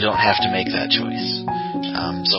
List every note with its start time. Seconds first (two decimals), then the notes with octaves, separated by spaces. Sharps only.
0.13 A#5
0.26 G#5
0.39 A#2 F#5
0.66 C#4
0.93 A#2
1.20 F#3
1.47 F3 G#5
1.74 C#4
2.02 F3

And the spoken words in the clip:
don't have to make that choice. Um, so